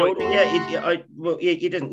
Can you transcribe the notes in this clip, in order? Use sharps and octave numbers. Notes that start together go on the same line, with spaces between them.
A3 F#4 G4 F#5 C6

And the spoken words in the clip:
Well, or- yeah, if, yeah, I, well, yeah, he doesn't.